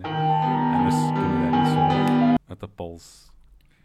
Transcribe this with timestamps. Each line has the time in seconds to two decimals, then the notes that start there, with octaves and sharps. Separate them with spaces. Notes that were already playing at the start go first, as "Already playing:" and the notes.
0.04 D#3 G5
0.29 A5
0.42 G3 B3
0.54 A#5
0.74 G#5
0.79 D#3 A5
1.15 G3 B3
1.53 D#3 G#5
1.65 G5
1.76 G#5
1.90 G3 B3
2.21 F5